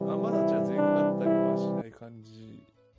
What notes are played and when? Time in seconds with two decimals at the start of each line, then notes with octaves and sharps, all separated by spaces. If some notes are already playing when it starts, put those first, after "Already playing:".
Already playing: C3 E3 G3
0.31 E4
0.77 D4
1.25 E4